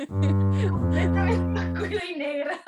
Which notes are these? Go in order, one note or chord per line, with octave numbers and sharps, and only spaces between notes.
G2
F2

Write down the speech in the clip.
completamente oscuro y negro.